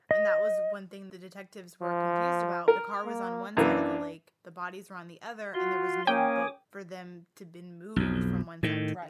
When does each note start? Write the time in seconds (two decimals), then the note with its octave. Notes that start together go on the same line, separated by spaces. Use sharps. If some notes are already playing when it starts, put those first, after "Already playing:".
0.11 D#5
1.82 F3
2.68 A#4
3.05 A#3
3.57 F#2 E3 A#3 D4
5.54 F4 F#4 C6
6.07 A#3 C#4 G5 G#5 D6 D#6
7.96 B1 F2
8.63 A2 D#3